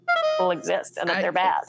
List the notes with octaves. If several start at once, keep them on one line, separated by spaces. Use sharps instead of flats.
F5
E5
D#5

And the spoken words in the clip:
exist and that I, they're bad.